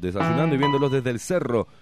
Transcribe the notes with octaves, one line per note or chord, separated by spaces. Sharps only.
E3
B5